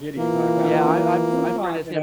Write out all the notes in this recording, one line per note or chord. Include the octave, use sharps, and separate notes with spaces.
E3 A#3 F4